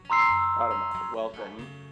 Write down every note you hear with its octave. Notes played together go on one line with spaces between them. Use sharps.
A#5 C6 E6 C7